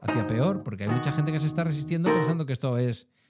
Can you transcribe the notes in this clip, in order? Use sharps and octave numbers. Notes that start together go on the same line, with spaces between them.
D2 G#2 D#4 C5 D#5 A#5
E2 D#3 F#4
B1 D#4 F#4 A4 A#4 C5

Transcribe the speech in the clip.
¿Hacia peor? Porque hay mucha gente que se está resistiendo pensando que esto es